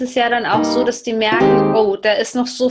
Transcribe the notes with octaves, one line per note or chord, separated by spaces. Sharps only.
G2 G3 A#3 D#4
F4
D#2 D#3 G#3 C4 G4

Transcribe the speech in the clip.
es ja dann auch so, dass die merken, oh, da ist noch so